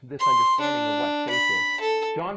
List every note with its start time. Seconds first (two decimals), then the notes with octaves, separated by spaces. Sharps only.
0.20 C6
0.60 D4
1.29 B5
1.80 A4